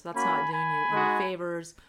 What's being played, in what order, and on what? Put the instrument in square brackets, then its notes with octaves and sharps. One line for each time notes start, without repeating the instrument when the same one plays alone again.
[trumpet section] A#3 C#4 F#4 G#5 B5
G#5 B5
G#3 D#4 F#4